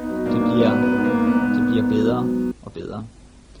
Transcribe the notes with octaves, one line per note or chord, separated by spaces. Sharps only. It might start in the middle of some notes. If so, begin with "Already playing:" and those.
Already playing: B3 D#4
F#3
G#2 A#3 D4
F#3
G#2 B3
G#2
B3
G#2
A#3
G#2
G#2 B3
G#2
G#2
G#2
F#3
F#3